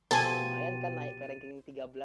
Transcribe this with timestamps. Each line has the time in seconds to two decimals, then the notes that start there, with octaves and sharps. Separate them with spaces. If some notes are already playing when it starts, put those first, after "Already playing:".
0.11 B2 F3 B3 G4 A4 G#5 A6 D#7